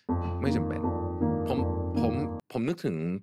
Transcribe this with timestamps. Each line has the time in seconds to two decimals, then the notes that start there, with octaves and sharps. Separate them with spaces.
0.09 F2
0.46 D#3 A#3
0.83 F2
1.21 D#3 A#3
1.57 F2
1.94 D#3 A#3